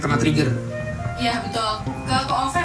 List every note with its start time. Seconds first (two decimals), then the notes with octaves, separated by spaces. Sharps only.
0.10 A#2 A#4
0.39 C5
0.69 D#5
0.98 F5
1.43 G5
1.86 C3 A#5
1.91 G#5